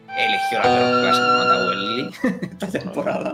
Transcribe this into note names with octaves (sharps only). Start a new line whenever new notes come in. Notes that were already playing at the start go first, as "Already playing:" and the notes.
G5
B2 F6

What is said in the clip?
elegido la peor clase para matar Uber Lily esta temporada.